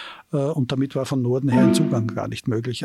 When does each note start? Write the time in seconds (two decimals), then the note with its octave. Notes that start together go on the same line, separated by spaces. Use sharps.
1.52 B3
1.57 G3
1.62 E4
1.68 F4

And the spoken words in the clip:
Äh, und damit war von Norden her ein Zugang gar nicht möglich.